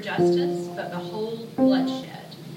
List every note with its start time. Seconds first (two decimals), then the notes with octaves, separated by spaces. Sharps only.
0.18 F3
1.58 C4